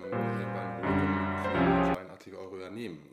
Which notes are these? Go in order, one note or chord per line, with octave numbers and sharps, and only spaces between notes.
B4
A#2 G3 C5
F#2 D3 G3
C5
C2 C3 F3 C#4 C#5
G4 G5
G#4 G#5